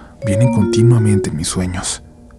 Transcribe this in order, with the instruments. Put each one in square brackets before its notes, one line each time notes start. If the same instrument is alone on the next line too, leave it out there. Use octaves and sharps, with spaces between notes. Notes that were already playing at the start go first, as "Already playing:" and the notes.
[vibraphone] C#5
A#3
F4
F#4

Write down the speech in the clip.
vienen continuamente en mis sueños.